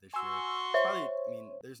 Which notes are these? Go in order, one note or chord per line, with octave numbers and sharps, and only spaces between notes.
F#4 G#5 C6 C#6 E6
C5 C#5 E5